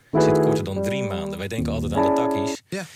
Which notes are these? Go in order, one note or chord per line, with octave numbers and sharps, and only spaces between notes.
D#3 A3 E4 F#4 G#4 B4
G3
D#1
C#4 E4 G#4 D5 A5 B5